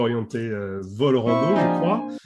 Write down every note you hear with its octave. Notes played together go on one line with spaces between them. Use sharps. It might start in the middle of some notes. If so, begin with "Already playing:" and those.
A#3 C4 E4 C5 C#6
F3 G3 D4 D#4 G#5